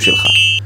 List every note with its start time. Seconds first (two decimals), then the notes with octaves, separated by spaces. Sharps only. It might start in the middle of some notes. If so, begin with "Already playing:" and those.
0.04 E7 F#7
0.25 F7 G7
0.35 E7 F#7